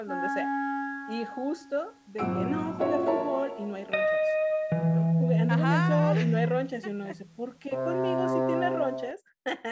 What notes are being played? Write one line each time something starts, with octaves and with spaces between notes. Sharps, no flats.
C#4
G#1 A#2 F#3 F#5 E6 D7
C#4 F4 F#4 C#5 E5
A#4 C#5 E5 A5
D#5
E3
C3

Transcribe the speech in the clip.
En donde sea. Y justo de que no, jugué fútbol y no hay ronchas, ¿no? Jugué, ando en el sol y no hay ronchas. Y uno dice, ¿por qué conmigo si tiene ronchas?